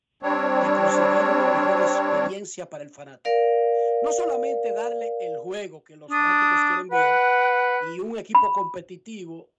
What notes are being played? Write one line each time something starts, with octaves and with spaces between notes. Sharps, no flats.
G3 C4 D4 C#5
A#4 D5 F5
D4 D#6
B4 F#5
B5